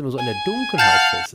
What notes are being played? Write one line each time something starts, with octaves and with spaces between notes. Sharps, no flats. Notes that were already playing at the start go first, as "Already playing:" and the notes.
G#5
F5 F#5 A5 G6 A6